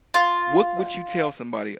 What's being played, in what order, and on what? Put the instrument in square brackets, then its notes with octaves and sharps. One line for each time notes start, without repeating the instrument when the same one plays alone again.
[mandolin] F4